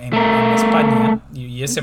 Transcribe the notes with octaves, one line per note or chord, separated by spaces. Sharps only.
A3 A#4